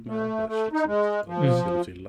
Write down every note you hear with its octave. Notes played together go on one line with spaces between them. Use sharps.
A3
A3
D#4
G#3
F3